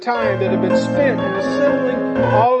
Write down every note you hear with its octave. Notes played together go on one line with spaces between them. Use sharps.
C#5
A#2 C5
F3 A3 C4 D#4
A#2 C5
F3 A3 C4 D#4
E3 C#5
D5
G#3 C4
C#5
E3 C5
G#3 C4
A#2 C5
B4
C5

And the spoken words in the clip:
time that had been spent in assembling all